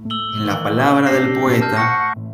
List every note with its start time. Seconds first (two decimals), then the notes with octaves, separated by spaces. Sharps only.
0.10 E6 F#7 G7
0.44 D#3 E3
1.06 D4 G4 A#6 C7
1.62 A5 F6 G6
1.77 G#2 F#5 C#6 A#6 C#7